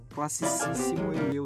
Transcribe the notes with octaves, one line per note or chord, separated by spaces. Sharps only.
F2 E4 D5 D#5 F5 B5
C3 A4 D5 F5 G#5
B3 C4 G4
D#2 F#3 G#3
C3 E3 G3 A#3